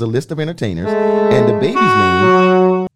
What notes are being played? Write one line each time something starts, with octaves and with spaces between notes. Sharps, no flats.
G#3 A3
F#4
F#3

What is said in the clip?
a list of entertainers, and DaBaby's name